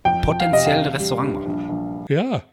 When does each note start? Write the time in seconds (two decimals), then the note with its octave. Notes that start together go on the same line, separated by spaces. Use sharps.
0.05 F2 G5
0.29 F2
0.40 F5
0.52 C3 D#5
0.66 F5
0.75 A1
0.99 G3
1.22 G2
1.46 A#1
1.69 A#1